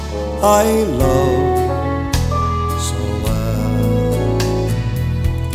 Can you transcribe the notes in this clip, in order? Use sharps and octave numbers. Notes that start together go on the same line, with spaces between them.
G#2
F#4
C#4
D6
B3
G#3 C#4 E4 F#4